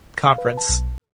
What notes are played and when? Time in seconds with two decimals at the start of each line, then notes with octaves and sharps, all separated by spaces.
0.24 F5
0.38 B4
0.57 A5
0.69 B1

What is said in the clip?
conference.